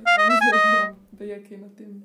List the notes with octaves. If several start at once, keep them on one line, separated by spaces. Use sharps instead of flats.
F5
D#5
E5
G#5
D#5